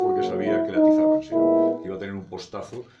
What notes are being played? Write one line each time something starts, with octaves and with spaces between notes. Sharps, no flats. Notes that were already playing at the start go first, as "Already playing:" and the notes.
Already playing: F#4
C#3 F#3 A#3
E4
D#4
A#2 G#3 B3 E4